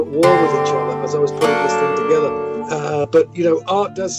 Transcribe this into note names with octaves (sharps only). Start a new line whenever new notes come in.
D3 G3 C4
F#3 A#3 D4 A4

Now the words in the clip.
at war with each other as I was putting this thing together. Uh, but, you know, art does